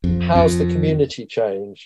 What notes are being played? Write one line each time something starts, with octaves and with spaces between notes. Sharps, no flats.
F2
F2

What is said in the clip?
how's the community changed?